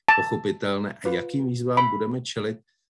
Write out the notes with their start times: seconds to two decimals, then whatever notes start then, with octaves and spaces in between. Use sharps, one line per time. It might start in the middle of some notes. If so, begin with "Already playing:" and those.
0.09 A5
1.05 F4 B4
1.77 B5